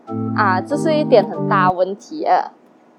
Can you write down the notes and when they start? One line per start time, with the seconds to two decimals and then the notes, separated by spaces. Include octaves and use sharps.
0.08 A2 A3 C4 A4
0.71 D#3 A3 C4 D#4 G4
1.35 D3 G3 D4 G4